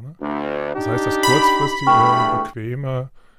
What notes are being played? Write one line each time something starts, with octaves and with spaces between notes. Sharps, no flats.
D2
D4 D#4 G4
B5
E2 G2 A3 G5 C#6 F6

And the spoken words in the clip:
Ne? Das heißt, das kurzfristige, bequeme